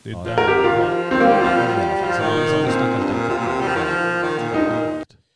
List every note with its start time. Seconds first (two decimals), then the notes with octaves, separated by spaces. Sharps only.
0.24 F3
0.36 D#3 A#4
0.48 C3 G4
0.63 D#3 F4
0.79 F3
1.10 D#3 C4
1.20 A#3
1.26 G3
1.31 C4
1.41 F3 F4
1.57 G3
1.66 F3
1.74 G3
2.04 F3 F4
2.20 D#3
2.36 D#4
2.66 A#2 C4
2.98 G2
3.13 A#2
3.29 C3 F4
3.38 A#2
3.47 C3
3.61 G3
3.68 F3
3.76 D#3
3.83 F3
4.23 D#3
4.38 A#2
4.54 G2 D#4
4.69 A#2